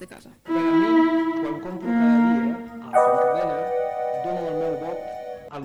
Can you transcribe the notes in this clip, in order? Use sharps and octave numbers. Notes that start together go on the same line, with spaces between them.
E4
A#3
B4 D5 D#5 F#5 G5